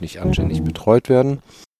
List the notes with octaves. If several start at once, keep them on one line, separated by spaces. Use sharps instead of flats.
C#2 G2 C#3 F#3
E2 G2 B2 E3
E2 D#3 A#3